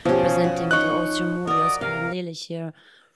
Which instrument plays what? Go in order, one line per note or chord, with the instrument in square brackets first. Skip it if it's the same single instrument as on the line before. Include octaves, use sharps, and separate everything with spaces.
[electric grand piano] B2 [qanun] F3 C#4 [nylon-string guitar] E4 G4
[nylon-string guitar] F#4
[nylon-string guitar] D#4 C#5 D#5 [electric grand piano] C#6 F#6
[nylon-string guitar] F#4 [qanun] A#4 D5 [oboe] D#5
[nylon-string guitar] C3 [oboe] A#4 [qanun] F5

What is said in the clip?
presenting the Austrian movie Oscar and Lily here.